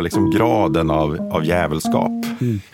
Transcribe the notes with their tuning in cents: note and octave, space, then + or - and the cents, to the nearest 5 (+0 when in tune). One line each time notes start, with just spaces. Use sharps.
E4 -25
G#3 -30
A#3 -5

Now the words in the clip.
liksom graden av, av jävelskap. Mm.